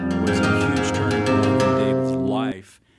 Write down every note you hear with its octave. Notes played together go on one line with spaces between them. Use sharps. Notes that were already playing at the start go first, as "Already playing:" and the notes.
Already playing: F2 G3
A#3
G#2 G5
F5
A#3 D#5 G5
G#2
G#2
A#3
G#2
C3
A#3
C3